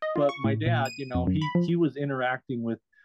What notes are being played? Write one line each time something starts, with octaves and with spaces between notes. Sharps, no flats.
D#5
F4
C#6
A2
A#2
D#7
F2
F#2
B5
F3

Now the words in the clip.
but my dad, you know, he he was interacting with